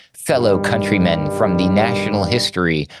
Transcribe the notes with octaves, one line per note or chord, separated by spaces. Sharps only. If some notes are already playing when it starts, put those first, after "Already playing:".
B1 G2 D#3 G3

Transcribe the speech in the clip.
fellow countrymen from the national history